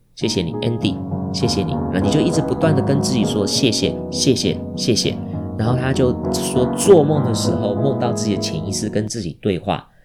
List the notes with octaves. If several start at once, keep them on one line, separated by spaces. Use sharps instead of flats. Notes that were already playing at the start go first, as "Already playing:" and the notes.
A#2 G#3 D#4 G#4
A#2 G#3 D#4 G#4
G#1 F#2 C#3
G#1 F#2 C#3
E1 D#2 C#3
E1 D#2 C#3
C#2 C#3 E3 G#3 B3
C#2 C#3 E3 G#3 B3
G#1 G#2 F#3
G#1 G#2 F#3
B2 A#3 C#4 G#4
B2 A#3 C#4 G#4
E2 D#3 F#3 B3 E4
E2 D#3 F#3 B3 E4
F#1 F#2 D#3 G#3 B3
F#1 F#2 D#3 G#3 B3
G#1 F#2 D#3 A#3
G#1 F#2 D#3 A#3
E1 D#2 D#3 F#3
E1 D#2 D#3 F#3
D#2 C#3 F#3 B3 E4
D#2 C#3 F#3 B3 E4
A#1 G#2 E3
A#1 G#2 E3
A#2 G#3 B3 E4
A#2 G#3 B3 E4
G#2 E3 A#3 E4 G#4
G#2 E3 A#3 E4 G#4
D#2 D#3 F#3